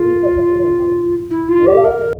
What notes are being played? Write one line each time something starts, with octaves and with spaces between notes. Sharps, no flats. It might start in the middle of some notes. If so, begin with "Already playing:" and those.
Already playing: F4
E4
F4
G4
A#4